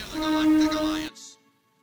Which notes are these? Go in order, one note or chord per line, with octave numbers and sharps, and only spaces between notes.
D#4